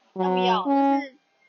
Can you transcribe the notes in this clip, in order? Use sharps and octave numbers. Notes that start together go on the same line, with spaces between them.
F#3
C#4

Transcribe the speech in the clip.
要不要？就是